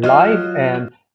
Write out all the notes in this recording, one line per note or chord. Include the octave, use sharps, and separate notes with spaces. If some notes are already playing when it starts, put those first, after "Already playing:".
F#3 F4 D#5 F6